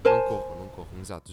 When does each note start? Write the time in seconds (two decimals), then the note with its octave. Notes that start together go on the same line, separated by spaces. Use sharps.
0.05 A#4 C5 G#5 A5